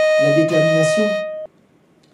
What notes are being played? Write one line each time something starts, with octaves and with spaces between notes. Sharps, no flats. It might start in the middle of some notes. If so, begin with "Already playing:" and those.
Already playing: D#5
D#5